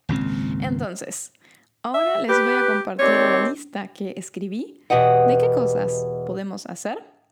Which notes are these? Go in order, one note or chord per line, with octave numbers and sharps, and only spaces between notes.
G#1 C#2 A#2 C4
E5
G4 B4
D#2 C4 C#5 D5
E2 B2 G4 D#5 F#5